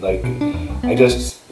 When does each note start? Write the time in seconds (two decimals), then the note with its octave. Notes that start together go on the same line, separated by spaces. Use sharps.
0.08 A1
0.24 B2
0.41 D4
0.54 E2
0.70 C2
0.83 B3
0.97 B3
1.11 B1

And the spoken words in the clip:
Like, I just